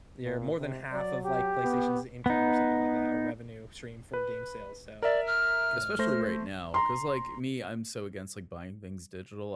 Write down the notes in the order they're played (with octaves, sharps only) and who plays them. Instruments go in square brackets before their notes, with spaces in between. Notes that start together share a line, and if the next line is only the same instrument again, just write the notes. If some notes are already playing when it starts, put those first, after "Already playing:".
[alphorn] A#2
C3
[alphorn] F#3 [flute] D5
[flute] G4
[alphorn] B3
[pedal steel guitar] B3 D#4
[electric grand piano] B4
[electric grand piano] A#4 E5 [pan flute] D5
[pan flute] F6
[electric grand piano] A3 C5 A#6
[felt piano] A#5 C6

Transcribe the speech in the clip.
Yeah. They're more than half of like PlayStation's income or something like that or revenue stream for game sales. So you know, Especially right now, because like me, I'm so against like buying things digital.